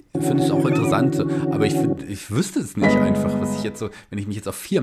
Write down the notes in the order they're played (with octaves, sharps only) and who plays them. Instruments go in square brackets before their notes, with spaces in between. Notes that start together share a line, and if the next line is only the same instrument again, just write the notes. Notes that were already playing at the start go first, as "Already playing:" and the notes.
[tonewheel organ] D3 E3 C#4 F#4
[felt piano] G1 G#3 B3 D#5 B6